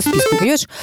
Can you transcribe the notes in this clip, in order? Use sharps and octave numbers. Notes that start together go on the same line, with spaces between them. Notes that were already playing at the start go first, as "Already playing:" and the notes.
D4
G4
C5
A4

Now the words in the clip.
списку. Понимаешь,